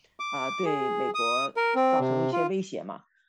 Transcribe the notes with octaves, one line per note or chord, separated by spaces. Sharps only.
D6
G#4
D#6
A#4
C4
C3
F4